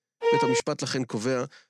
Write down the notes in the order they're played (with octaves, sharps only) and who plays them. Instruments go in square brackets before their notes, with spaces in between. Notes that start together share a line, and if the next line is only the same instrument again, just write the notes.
[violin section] A#4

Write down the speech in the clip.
בית המשפט לכן קובע